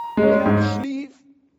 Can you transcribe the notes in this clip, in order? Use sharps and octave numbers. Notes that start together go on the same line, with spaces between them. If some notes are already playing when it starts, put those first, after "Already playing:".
Already playing: A#5
G#3
C#4
G#2